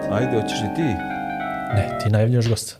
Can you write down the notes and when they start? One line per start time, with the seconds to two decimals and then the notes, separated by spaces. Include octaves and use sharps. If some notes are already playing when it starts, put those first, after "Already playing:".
Already playing: D2 D3 G3 C4 D#4 C#5 D#5
0.21 F#5 G#5
0.52 G5 A5
0.81 F#5 G#5
0.99 F#5
1.10 F5 G5
1.30 G5
1.40 E5 F#5
1.70 C2 A#2 G3 D#5 F5
1.90 E5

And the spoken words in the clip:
Ajde, hoćeš li ti? Ne, ti najavljaš gosta.